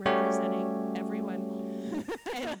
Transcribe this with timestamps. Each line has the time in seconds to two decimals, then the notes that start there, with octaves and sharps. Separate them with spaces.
0.06 G3 A3 C#4 F#4 G4 C#5